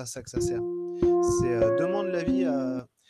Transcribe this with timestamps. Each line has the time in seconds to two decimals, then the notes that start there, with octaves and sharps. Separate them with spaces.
0.37 F4
1.03 F4
1.62 C#5
2.28 C4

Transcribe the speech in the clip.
à ça que ça sert. C'est demande la vie à.